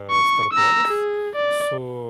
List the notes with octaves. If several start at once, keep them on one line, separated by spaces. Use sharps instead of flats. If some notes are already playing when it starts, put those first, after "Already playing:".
C#6
A#5 E6
G#4
D5